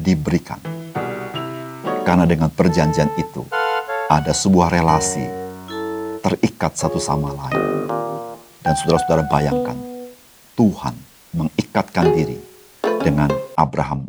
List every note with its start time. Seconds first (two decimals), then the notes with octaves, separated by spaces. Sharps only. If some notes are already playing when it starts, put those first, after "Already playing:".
0.65 E3
0.95 C2 B2 G3 G#4 F#5
1.34 C3 E4 F7
1.84 G3 A3 B3 D#4 F#4 C#5
2.68 A4
3.52 A4 B4 F5 F#5 C6 F6
3.88 A4 C#5 F5
4.08 F#5
4.88 F#2 A#4 F#5
5.68 E4 A4 A5
6.81 F4 G#4 C#5
7.52 G1 D#3 C4 G4 D#5
7.89 A#2
8.66 G5
8.96 F#5
9.52 B3
12.02 F#4 G#4
12.84 F3 A3 B4
13.00 C#4
13.30 C5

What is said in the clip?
diberikan. Karena dengan perjanjian itu, ada sebuah relasi terikat satu sama lain. Dan saudara-saudara bayangkan, Tuhan mengikatkan diri dengan Abraham